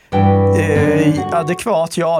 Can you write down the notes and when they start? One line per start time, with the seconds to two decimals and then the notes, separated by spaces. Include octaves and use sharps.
0.12 G2 E3 F#4 B4 G5
0.75 F#2 D3 A#3 D4
1.17 F#4